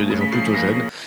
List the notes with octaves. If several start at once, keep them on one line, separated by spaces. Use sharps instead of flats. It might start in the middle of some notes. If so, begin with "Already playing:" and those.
Already playing: C#3 A3
C#3
B6
F3 C7
A#3 A#6